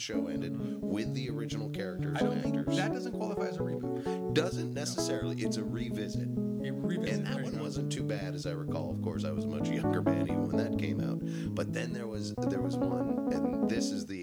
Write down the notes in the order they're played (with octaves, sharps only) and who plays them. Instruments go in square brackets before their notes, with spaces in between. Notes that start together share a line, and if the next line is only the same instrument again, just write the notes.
[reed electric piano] A3 C#4 [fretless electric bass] D4
[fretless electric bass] C#3
G#3
G#3
C#3
D3
D3
F#3
D3
[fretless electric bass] D3 [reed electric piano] G#3 B3
[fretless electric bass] D3 [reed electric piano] A3 C#4
[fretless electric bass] D3 [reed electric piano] C#4 E4
[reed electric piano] E4
[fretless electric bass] F#3 [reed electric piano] D4 F#4
[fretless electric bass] F#3 [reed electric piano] E4 G#4
[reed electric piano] G#4
[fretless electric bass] F#3 [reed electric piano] F#4 A4
[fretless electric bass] B2 [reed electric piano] G#4 B4
[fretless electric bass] C#4 [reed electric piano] F#4 A4
[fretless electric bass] F#3 [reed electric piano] F#4 A4
[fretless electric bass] B2
B2
F#3
[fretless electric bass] B2 [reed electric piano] E4 G#4
[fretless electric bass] B2
[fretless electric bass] G#3 [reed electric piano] A3
[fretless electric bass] B2
G#3
B2
G#3
C#4
[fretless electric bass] F#3 [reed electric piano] G#3
[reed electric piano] A3
[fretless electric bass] D3 [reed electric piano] G#3
[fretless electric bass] B3
D3
D3
D3
D3
D3
[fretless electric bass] G#2 [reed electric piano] G#3 B3
[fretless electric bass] G#2
G#2
A3
[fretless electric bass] E3 [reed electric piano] B3 D4
[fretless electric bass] G#2 [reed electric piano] D4 F#4
[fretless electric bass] E3 [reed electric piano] C#4 E4
[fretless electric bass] G#2 [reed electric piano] B3 D4
[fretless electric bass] G#3 [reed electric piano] A3 C#4
[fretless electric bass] G#2
E3
E3
G#2
E3
G#3
G#2
[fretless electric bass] B2 [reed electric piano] B3
[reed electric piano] C#4
B3
[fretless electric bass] B2 [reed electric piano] C#4
[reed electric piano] B3
[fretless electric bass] B2 [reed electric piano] C#4
[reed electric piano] B3
C#4
[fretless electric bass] A3 [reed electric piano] B3
[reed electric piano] C#4
[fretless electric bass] A3 [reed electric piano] B3
[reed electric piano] C#4
B3
[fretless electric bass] A3 [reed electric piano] C#4
[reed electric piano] G#3 B3
[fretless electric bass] C#4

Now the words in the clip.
show ended with the original characters Uh-huh. I don't and think actors that doesn't qualify as a reboot. doesn't necessarily it's a revisit You revisit. and that there you one go. wasn't too bad as I recall. Of course, I was a much younger man even when that came out. But then there was there was one, and this is the